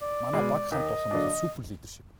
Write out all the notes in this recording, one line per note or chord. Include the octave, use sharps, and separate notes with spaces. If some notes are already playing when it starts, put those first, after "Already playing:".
Already playing: D5
B2 G#3
D#2 D#5
D3 F#3 A#3 D4